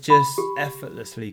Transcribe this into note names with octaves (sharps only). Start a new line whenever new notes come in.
B5
G4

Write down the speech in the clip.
just effortlessly